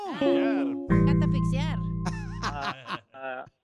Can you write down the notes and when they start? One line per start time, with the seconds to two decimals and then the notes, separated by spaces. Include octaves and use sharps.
0.21 C#4 F4
0.89 G1 A2 E3 G3 C6